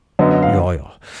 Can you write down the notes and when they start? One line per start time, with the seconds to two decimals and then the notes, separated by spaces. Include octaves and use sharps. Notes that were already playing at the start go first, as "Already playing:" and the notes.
0.19 F#2 D3 F#3 B3 D#5
0.31 D#5
0.43 F5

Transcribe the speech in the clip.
Ja, ja.